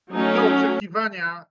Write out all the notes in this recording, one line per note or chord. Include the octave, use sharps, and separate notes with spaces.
F#3 A3 C#4 D#4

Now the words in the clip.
I te oczekiwania